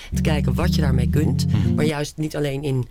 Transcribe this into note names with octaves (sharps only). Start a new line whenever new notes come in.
D2 C#3 F#3
D#2 D#3 F#3
F#2 C#3 F3
A#2 F3 A#3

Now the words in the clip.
Te kijken wat je daarmee kunt. Mm -hmm. Maar juist niet alleen in